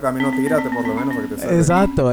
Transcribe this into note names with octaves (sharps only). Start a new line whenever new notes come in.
C4
C4
B3
C4
B3
C4
C#4
B3
C4
C#4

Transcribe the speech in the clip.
camino tírate por lo menos para que te salga. Exacto,